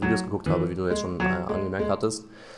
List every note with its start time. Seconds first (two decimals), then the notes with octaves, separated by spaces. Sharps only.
0.02 F#3
0.46 E3
0.90 G#3
1.20 F#3
1.49 G#3
1.79 G#3